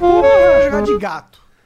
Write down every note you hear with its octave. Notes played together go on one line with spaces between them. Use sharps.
F4
C#5
G#3
G#4